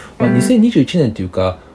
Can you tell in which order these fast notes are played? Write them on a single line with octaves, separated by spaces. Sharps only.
A3 B3 G3